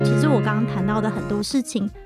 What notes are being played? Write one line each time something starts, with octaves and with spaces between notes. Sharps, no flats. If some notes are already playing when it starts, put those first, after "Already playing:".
Already playing: C#3 G#3 F4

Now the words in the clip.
其实我刚刚谈到的很多事情，